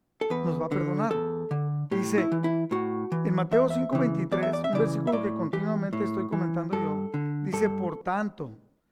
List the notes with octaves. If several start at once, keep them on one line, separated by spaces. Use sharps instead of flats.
A4
E2 B4
D3
E2 A4
D3
A2 G4
E4
E3
E4
A2 F#4
E3
E2 E5
E5
C#3 E3
E2 D5
E5
D5
E5
C#3 E3 D5
E5
A2 D5
E3 G4
A2
E3
G2 A4
D3
G2 A4